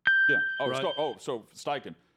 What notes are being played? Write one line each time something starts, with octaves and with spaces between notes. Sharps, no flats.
G6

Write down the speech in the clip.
yeah. Oh, Right. so, oh, so Steichen.